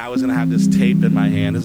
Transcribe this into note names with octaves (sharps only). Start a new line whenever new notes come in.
C4
E3
G3
G3
E3
C4
G#2